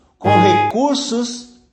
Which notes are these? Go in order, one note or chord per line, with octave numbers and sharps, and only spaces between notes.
G#2 D#3 G#4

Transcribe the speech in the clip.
com recursos